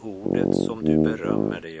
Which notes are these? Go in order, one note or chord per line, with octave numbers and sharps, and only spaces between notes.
F#1
D#2
G#1